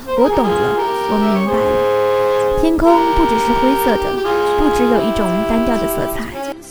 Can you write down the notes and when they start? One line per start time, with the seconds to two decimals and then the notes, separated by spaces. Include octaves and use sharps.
0.08 C5
0.17 A#4
0.24 G#4
0.32 G4 A#4
0.43 F4 G#4
0.77 G4 A#4
1.21 E5
1.35 C#5
1.47 G#4 C5
2.86 G4 A#4
4.16 G4
4.25 F4 G#4
4.60 F4 G#4
4.95 E4 G4
6.33 C#4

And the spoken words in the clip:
我懂了，我明白了。天空不只是灰色的，不只有一种单调的色彩，